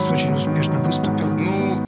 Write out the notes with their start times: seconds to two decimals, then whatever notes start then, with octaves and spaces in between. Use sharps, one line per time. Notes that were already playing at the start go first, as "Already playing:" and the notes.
Already playing: G#2 D#3 F#3 B5
0.09 B3
0.28 G#2
0.47 D#3
0.66 F#3
0.84 B3
1.03 G#2
1.22 D#3
1.41 F#3
1.59 B3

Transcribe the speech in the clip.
очень успешно выступила. Ну,